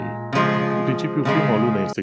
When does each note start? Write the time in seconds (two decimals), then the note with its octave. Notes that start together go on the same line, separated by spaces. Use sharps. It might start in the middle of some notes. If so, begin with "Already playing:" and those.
Already playing: A#2 G#3
0.33 C#3 F3 G#3
1.25 C#3 F3 G#3